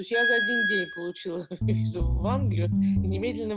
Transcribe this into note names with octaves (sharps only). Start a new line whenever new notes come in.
G#6
A2
B1
G2
G#2
G3
F#2
D4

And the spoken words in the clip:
есть я за один день получила визу в Англию и немедленно